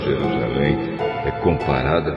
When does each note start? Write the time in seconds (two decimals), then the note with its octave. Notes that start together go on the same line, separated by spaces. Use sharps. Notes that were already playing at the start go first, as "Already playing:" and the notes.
0.19 E3 F4 F#5
0.65 E3 A5
0.99 A4 B4 F5 F#5
1.60 E5 F#5 A5